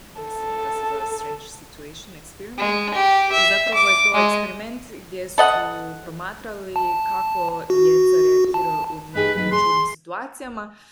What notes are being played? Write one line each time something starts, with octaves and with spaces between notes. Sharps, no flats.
A4
G#3
G4
E5
D6
G#3
A4 D#5 F#5
A5
F#4
A5
D#4 G4 G#4 B4
F#3 B3 D#4 B4
G#4 C6